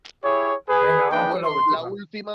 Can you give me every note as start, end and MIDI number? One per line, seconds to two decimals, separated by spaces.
0.24 0.54 64
0.24 0.54 67
0.24 0.54 68
0.24 0.54 73
0.69 1.06 68
0.69 1.06 71
1.11 1.33 58
1.11 1.33 62
1.11 1.33 63
1.11 1.33 68
1.11 1.33 71
1.11 1.33 79
1.44 1.73 84